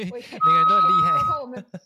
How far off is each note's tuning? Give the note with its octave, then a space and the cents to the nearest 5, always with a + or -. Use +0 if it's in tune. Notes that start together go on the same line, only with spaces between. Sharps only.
D#6 +35